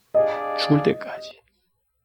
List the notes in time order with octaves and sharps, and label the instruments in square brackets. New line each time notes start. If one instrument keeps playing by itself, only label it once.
[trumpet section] D4 G#4 D5 F5 [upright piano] D#5